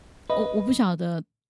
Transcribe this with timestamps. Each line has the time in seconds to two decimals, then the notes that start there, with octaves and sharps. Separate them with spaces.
0.30 B4 D#5